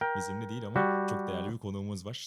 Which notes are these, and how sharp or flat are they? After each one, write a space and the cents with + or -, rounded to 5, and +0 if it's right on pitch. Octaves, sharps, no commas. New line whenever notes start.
A#4 +20 G5 +0
G3 +0 F#4 +0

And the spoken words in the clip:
bizimle değil ama çok değerli bir konuğumuz var.